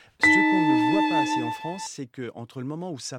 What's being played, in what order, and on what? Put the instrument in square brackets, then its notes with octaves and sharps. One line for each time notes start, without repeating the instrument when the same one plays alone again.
[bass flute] D#4 [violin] A5 [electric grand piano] B6